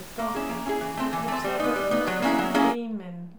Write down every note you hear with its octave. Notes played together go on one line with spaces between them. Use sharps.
A#3
C#4 E4 G#4
A#3
C#4 E4 G#4
E3
A3 C4
E3
A3 C4
G3
B3 D#4
G3
B3 D#4
F#3
A#3 C#4 E4 G#4
F#3
A#3 C#4 E4 G#4